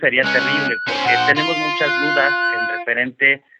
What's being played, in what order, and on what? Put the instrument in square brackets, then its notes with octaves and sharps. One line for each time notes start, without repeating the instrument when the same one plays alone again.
[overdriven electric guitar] C#2 C#4 [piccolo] F#6
[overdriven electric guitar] C#4 C5
[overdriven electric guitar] A#2 C5 [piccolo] F#5
[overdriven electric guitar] F4 [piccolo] C6
[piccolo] F#6